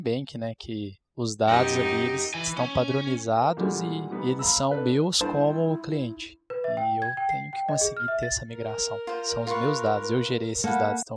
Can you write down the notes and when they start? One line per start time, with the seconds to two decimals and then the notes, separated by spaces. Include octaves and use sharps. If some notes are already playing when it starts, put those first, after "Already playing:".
1.45 F#2 D#4 G4
2.34 E3 G#5
2.57 C#4
3.35 A#4
3.57 A#2 D3 E3 G3 G#3
4.11 E3 G3 B3 D#4
4.39 F5 A#5 B5 E6
4.71 D4 A4 B4
5.20 G2 E4 C5 A5
6.50 B4
6.64 E5
6.77 G5
7.02 G#6
7.17 G5
7.29 C7
7.53 G5
7.69 D#5
7.81 G#4
7.97 F6
8.08 E5
8.23 A6
8.54 A#4
9.07 F4 C5
9.47 F4 B4 C#6
10.64 A#3 A4 F#5 B5